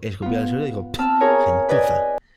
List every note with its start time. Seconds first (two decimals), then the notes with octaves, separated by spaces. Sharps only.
0.22 B3 F4
0.99 C4 A5 E6 F6
1.20 F4 G#4 A#4 C#5 G#5
1.68 B4 D5 D#5 G#5